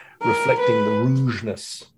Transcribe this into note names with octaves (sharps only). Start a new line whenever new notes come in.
A#4
B4